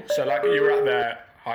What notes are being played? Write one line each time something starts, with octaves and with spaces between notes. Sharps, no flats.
D5
D5
G#4
G#4
G5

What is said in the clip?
Yeah. So like you're at their